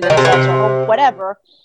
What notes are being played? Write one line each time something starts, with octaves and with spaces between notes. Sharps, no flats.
F3
D#3
C3
E3
C3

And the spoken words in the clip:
themselves or whatever